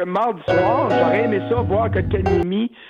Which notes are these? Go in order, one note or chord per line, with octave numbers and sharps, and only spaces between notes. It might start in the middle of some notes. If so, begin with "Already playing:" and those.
A2 C3 E4 F#4 C#5
B3 C#4 D#5
F#2 A2 D4
D1 G1 E2
G4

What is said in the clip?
mardi soir, j'aurais aimé ça voir que Kanyemi